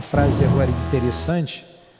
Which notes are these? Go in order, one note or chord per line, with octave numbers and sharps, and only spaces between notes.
E2 A2 C#4 D4
G2 B2 D#3 F3
E2